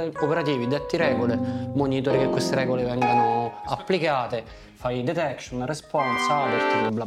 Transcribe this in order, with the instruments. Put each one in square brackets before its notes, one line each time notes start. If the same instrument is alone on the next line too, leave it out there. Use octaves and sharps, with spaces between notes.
[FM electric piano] B4 C#5
G2 B2 C4
E3 F3 G3 A3 C4 D#4
[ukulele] G#4 F#5 G#5 A#5
[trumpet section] B3 G4 C6
A3 C4 D4 G4 A4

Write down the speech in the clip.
operativi, detti regole, monitori che queste regole vengano applicate, fai detection, response, alerting bla